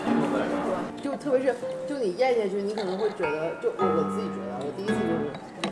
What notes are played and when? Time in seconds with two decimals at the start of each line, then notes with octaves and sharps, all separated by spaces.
0.06 A#3 D4 A4 G#5 A5
1.62 C5
3.23 A5 A#5 F6 C#7
3.79 G2 G#4 A#4 F#5 D#6
4.88 E1 B2 A3 B3 G#6